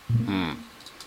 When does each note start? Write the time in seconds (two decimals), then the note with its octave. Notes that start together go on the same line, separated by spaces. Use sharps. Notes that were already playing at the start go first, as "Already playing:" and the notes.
0.09 A#2
0.15 A3
0.20 A#3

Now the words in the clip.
うん